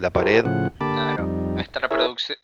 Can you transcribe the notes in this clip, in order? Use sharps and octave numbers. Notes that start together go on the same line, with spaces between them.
E4 F#4 G4 A4 A#4 C5
A2 C#3 F3 F#5
D3 A#3 G4 A5 B5 D6
F2 G3 D#4
E4 G#4 A#4 C#5 E5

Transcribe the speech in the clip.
la pared. Claro, nuestra, produc-